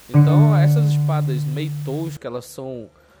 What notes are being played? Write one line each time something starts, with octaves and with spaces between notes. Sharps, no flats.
D3 C#7